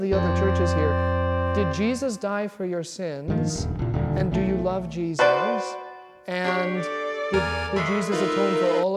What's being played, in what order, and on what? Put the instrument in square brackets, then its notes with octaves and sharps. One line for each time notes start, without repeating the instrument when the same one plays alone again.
[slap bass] F2 [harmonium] C4 C5 D5
[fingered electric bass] G2 D#3 F3
D#1 G2
C2 A#2
D#1 D3 F3 G3
B1 E3 G3 A3
[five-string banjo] F#4 B4 C5 D5
[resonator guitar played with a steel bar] D4 G4 C#5
[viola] A4 D5
[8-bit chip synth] E2 G#5 F6 [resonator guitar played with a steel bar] A#4
[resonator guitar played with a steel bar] F#3 G#3 A3 [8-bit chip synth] B5
[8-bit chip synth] D#4 F4 B4 [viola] A#4 E5